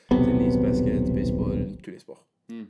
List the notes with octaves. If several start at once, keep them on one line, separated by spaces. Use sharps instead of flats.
D#1 B1 C3 B3